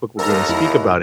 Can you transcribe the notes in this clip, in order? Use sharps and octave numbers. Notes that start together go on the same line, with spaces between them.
D#2 A4 A#4 A#5
E4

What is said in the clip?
book we're going to speak about